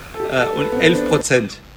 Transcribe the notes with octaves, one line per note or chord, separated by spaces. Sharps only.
A4
G4
A4
B4
B3
C4
D4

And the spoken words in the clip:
äh, und 11 Prozent